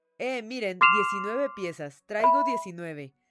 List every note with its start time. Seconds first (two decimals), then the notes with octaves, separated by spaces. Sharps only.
0.81 C6 D6 F6 C7 E7 F7
2.20 E5 B5